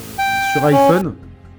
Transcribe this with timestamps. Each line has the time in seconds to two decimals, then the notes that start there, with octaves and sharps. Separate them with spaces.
0.19 G5
0.72 C#4